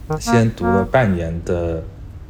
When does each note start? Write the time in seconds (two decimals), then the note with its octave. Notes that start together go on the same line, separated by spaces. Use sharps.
0.10 D#3
0.27 A#3
0.61 A#3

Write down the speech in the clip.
先读了半年的